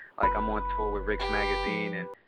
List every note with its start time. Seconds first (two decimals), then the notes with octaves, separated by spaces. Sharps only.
0.23 F#1 B4
1.19 G4
1.66 F3